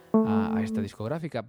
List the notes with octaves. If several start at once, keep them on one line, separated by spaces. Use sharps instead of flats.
A3